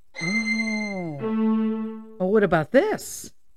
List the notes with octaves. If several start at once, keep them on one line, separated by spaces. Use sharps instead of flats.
C7
A3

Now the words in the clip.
Oh. Well, what about this?